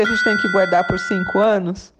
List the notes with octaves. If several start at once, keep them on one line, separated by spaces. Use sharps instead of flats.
F6 F#6 B6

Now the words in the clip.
a gente tem que guardar por cinco anos.